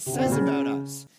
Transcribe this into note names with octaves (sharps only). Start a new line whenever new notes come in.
C3
D3
C4
A#2
C#3